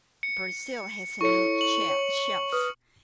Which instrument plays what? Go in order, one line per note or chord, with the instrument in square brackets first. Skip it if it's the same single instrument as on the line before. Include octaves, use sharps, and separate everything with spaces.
[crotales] C#7
[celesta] E4 A4 C#5 [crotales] C#6 C#7
[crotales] F#7
[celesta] C#5
B4 D#6 F6